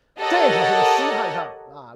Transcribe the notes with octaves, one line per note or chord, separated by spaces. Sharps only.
G4 A4 A#4 C#5 D#5 F#5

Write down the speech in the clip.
这可是个稀罕事儿啊！